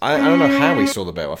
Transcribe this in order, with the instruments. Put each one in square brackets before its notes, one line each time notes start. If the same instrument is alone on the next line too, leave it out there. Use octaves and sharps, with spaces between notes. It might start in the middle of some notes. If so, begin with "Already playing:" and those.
[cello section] C#4